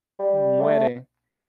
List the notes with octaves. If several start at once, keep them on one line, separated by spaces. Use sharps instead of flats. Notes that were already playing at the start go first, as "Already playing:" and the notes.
G3
A3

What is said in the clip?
muere